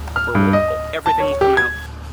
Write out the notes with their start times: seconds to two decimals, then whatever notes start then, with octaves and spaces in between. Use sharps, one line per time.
0.16 F6
0.35 G2
0.53 D#5
1.06 A5
1.20 C#5
1.41 G4
1.57 G#6